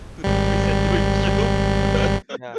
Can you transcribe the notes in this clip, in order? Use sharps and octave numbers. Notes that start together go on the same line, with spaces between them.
G#1 G3